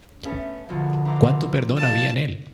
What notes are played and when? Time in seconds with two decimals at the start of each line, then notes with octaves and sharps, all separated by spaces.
0.25 A3 B3 C#4
0.69 E2 B2 D3 F3 F4
1.05 B2 E3 A#5 C6 D6
1.77 B2 G3 A#3 A5